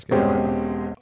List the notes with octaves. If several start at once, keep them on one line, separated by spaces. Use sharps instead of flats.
E1 B2 G#3 C4 C#4 G4